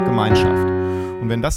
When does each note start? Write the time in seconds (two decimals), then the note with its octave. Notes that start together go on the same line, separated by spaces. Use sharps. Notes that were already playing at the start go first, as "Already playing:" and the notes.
Already playing: F#3 G3 G4
0.30 F#2 F#3 F#4